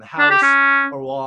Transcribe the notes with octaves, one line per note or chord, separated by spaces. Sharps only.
D4
G4
C#4